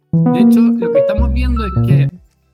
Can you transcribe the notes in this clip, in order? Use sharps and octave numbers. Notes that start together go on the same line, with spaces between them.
E3
B3
A#3
A#4
C#5
C2
E6
A#2
C#3